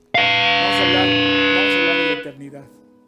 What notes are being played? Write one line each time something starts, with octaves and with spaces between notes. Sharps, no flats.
B4 F5